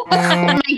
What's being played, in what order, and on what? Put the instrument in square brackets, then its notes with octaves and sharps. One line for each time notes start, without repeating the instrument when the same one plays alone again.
[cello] F3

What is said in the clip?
My